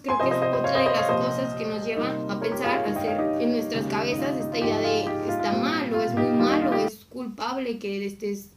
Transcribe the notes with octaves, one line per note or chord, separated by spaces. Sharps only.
G#5 C6
C3 F3 C4 C5 D#5
C5 D#5
C5 D#5
C5 D#5
C#5 F5
C5 D#5
C5 D#5
C#5 F5
C2 A#2 F3 C5 D#5
C3 G3 A#3 D#4
A#4 C#5
G4 A#4
F4 G#4
C#5 F5
G2 D#3 G#3 C#5 F5
D#5 G5
C#5 F5
D#4 G4
D#2 C#3 G#3 C#4
D#4
F4
D#4
F4
G#2 F3 G#3 D#4 G4
F4 G#4
D#4 G4
F4
F4
A#2 G3 C4
F4
D#4 G4
D#2 D#3 G3 A#3 F4
D#4
F4
D#4 G4